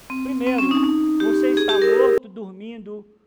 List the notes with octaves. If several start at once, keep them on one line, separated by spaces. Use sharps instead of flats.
C4
C4
C#4
D#4
D#4
G4
G#4
G4
A#4